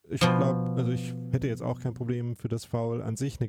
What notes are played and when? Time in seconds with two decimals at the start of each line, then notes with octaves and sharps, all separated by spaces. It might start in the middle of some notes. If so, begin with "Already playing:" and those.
0.21 B2 F3